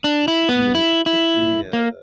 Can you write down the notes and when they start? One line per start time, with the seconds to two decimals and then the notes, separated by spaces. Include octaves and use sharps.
0.04 D4
0.28 E4
0.49 B3
0.75 E4
1.06 E4
1.73 A#3